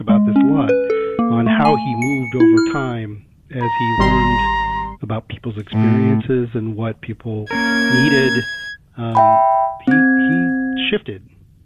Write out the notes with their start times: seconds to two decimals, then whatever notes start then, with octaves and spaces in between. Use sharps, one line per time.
0.09 G#3
0.36 C#4
0.69 B4
0.90 A4
1.19 A#3
1.46 A3
1.65 G#5
2.02 C#7
2.40 E4
2.57 F6
3.63 A#5
3.98 G#1 G3 C6
5.73 A2
7.51 A#3 C#4 A#4 G#6
9.15 E5 G5 B5
9.87 C4 G#6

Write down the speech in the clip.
about this lot on how he moved over time as he learned about people's experiences and what people needed. Um, he he shifted,